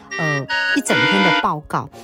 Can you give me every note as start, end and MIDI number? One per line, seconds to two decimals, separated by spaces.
0.11 0.38 67
0.11 0.38 94
0.49 0.74 73
0.49 0.74 75
0.49 0.74 82
0.49 0.74 90
0.49 0.74 92
0.88 1.39 62
0.88 1.39 63
0.88 1.39 70
0.88 1.39 71
0.88 1.39 77
0.88 1.39 83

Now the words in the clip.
呃一整天的报告。